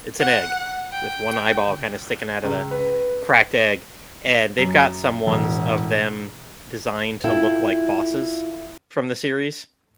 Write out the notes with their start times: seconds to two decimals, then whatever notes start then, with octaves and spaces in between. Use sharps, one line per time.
0.19 F#5
0.92 G5
2.44 C#2
2.71 B4
4.58 F#2
5.27 E1 A2
7.24 E4 F4 A4 G5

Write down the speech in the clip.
It's an egg with one eyeball kind of sticking out of the cracked egg, and they've got some ones of them designed to look like bosses from the series,